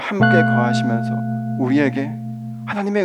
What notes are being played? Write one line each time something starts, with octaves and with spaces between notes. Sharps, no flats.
B2 A3 F5 F#6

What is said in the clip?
함께 거하시면서 우리에게 하나님의